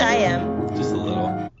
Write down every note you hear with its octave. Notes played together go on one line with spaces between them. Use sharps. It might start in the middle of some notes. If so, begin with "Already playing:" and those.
Already playing: F2 C#5
D#3 G#3 F5
C3 F5
D#3 G#3
G#2
D#3 G#3
G#2
F#3
F#5
F5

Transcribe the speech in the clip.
I am. Just a little.